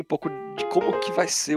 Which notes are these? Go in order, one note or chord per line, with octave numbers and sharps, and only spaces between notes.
G4
F4 G#4
A#4
G#4 C5